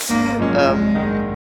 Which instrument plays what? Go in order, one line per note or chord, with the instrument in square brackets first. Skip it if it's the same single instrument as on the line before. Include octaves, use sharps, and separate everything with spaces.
[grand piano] G#1 [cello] A#3
[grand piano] F#2 F3 G#3 C#4
[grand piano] A#1 [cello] G#3
[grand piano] G#2 D#3